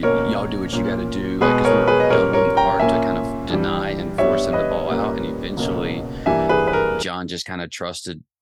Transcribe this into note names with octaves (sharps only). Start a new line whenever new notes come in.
B2 A#3 C#4 A#4 C#5
A#2 A#3 C#4
B2 G#3 B3 G#4 B4
A#4 C#5
G#4 B4
D#5
A#2 G3 A#3 C#4 A#4 C#5
A#4 C#5
G5 A#5
A#2 A#3 C#4 E5 G#5
G2 E3 G3
G2 G3 B3 C#5 E5
B4 D#5
A#2 G3 A#3 C#4
C#2 B2 A#3 C#4
G2 E3 G3 A#3 E5 G#5
G#4 B4
B4
A#4